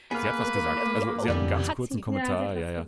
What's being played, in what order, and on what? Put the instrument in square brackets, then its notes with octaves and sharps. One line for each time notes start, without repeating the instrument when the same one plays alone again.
[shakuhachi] A#3 [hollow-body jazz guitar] B3 G#4 [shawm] B4 [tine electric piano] G#5 F6
[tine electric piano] F2 D3 [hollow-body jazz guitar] E3 G3 B3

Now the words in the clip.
sie hat was gesagt. Also sie hat einen ganz kurzen Kommentar, ja, ja.